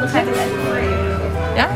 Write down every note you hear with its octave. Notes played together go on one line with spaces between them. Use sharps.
G3